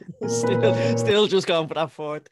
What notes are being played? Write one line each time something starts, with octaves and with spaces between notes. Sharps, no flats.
A#2 A#4
A#2 B4
A#2 C#5
A#2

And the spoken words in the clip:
still, still just going for that fourth.